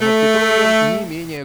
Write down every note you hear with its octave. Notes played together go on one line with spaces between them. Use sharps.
A3